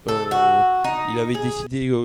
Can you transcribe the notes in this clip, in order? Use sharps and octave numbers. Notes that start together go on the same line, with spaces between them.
A4
F#4
D#4
G#4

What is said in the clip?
Euh, il avait décidé